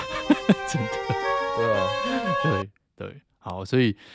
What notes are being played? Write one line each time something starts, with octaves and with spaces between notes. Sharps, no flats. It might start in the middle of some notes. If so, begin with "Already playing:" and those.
Already playing: C5
D#4
G4
G4
G5
A#4 C5
G4
G4
C#5
C#4
C#5
C#4 C5
C#5
A#3
C5 C#5
G#5